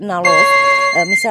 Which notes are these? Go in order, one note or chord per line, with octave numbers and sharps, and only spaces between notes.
C#5 C7